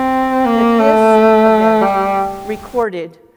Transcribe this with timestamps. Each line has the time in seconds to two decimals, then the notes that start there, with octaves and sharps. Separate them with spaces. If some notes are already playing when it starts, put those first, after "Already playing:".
Already playing: C4
0.45 A#3
0.79 A3
1.81 G3